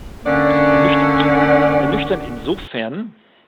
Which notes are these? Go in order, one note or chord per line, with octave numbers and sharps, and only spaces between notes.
D3 A#3 C#4 D5 F#5